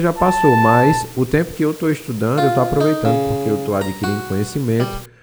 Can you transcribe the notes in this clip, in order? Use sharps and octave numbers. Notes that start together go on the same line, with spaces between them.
A5
F4
D#4
C#3
A#5
F#4
G3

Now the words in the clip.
já passou. Mas o tempo que eu estou estudando, eu estou aproveitando porque eu estou adquirindo conhecimento.